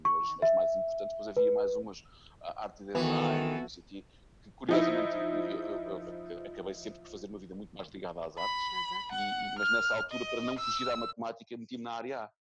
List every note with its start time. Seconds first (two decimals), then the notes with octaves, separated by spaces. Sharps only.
0.05 C#6
0.42 E5
1.37 B4
2.95 D#3 E3 B3 F#4 A4
4.69 F3 D#4 E4
8.38 B5
9.12 F#5
9.59 F6
10.11 D#5
10.59 E6